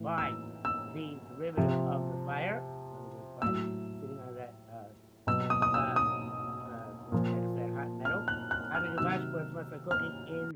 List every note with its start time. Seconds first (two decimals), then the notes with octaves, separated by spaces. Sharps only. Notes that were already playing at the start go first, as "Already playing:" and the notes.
Already playing: A2 E3
0.18 E6
0.65 E6
1.57 C3 F3
3.42 A2 F#3 E6
5.27 B2 F#3 E6
5.50 D#6
5.62 D#6
5.74 E6
5.96 D#6
7.12 A#2 F3
8.05 F6
8.28 F#6
8.51 F#6
8.75 F6
8.97 C3 D#3 F#3 E6
9.91 F6